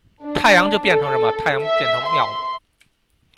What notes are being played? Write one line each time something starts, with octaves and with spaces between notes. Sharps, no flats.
D4
A4
E5
C6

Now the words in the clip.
太阳就变成什么？太阳变成庙了。